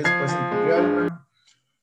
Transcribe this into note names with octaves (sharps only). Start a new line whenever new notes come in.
F3 G#6 C7
F3
G#3
G2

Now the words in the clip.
después en Turrialba.